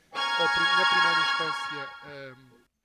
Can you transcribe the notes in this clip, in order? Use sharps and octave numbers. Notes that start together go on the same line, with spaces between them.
G#5 A#5 C#6 F6 G#6